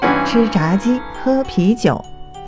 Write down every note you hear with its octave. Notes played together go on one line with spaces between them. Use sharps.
G2 E3 C4 C#4 F#5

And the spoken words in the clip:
吃炸鸡，喝啤酒。